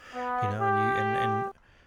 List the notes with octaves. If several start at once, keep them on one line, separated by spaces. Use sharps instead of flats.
B3
G4